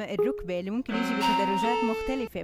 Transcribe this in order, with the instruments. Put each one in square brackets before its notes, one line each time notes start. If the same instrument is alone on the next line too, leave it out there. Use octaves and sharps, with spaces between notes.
[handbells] G#4
[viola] F#3 C4
[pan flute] A#5
[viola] A4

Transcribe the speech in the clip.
الركبة اللي ممكن يجي بتدرجات مختلفة.